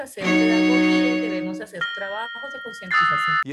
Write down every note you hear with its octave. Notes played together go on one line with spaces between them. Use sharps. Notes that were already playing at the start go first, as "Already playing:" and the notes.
F#3 D#4 C#5
F6 A#6 G7
D#6 E6 F#6 A6 C7